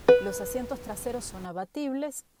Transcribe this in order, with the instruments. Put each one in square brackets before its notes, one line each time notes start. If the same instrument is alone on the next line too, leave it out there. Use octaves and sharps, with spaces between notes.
[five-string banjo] B4